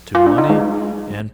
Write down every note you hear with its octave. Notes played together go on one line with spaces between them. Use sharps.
F4
D4
D#4
G#3